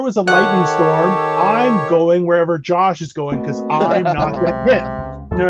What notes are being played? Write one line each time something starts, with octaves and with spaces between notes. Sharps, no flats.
D#3 G4 A4 C#5 F#5
B2 A3 A#3 C4
B1 A2 F3 G#3
C3
C#2
D#2 G#2 G3 A4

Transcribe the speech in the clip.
was a lightning storm, I'm going wherever Josh is going because I'm not getting hit. You know,